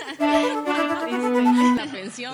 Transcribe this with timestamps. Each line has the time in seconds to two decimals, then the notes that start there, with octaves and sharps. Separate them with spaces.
0.20 D4 E5
0.32 E5
0.43 B4
0.54 A4
0.66 D4 F#4
0.76 E4
0.88 E4
1.00 E4
1.10 B3 F#4
1.22 A4
1.34 B4
1.45 A5
1.56 B5